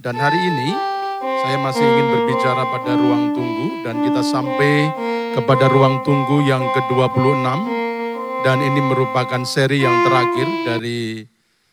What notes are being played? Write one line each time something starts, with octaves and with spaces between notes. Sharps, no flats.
A4
G4
C4
A#3
C4
D4
E4
D4
C4
A#3
C4
C4
C4
C4
A#3
C4
F4
E4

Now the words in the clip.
Dan hari ini saya masih ingin berbicara pada ruang tunggu dan kita sampai kepada ruang tunggu yang ke-26 dan ini merupakan seri yang terakhir dari